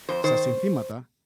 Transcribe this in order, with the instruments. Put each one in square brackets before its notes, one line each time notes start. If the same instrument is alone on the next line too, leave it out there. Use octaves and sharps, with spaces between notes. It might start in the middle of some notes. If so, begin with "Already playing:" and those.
[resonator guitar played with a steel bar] F2 C5
D#3 C5